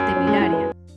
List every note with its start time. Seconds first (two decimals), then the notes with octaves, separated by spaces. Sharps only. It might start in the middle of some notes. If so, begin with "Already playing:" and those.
Already playing: F#2
0.16 C#4
0.27 G#3
0.40 E4
0.53 B4